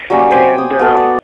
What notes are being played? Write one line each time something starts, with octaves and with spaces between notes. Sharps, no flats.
F#3 G3 A#3 C#4
C5 G5 G#5 D6
D#6
B3 F#4 A4 F#5
D5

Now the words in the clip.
and uh,